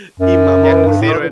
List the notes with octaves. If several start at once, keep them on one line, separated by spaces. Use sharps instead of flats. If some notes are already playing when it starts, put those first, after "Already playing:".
F#2
G2
A2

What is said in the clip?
Y mamó, Ya ni güey, sirve.